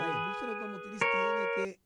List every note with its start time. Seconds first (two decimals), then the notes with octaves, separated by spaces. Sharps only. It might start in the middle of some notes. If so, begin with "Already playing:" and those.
Already playing: G#4 B4
1.01 A#4 C#5